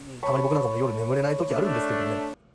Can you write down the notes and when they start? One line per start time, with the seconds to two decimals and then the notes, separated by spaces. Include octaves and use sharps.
0.23 C#5 A5 B5
1.49 A3 D4